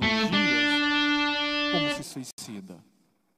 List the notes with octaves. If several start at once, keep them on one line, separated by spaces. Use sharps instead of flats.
A3
D4